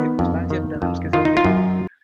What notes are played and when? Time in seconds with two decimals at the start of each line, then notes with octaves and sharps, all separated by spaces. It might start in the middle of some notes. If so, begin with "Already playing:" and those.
Already playing: D#3 B3
0.19 F2
0.50 D#3
0.82 F2
1.13 D#3 F4
1.25 D#4
1.37 F4
1.44 F#2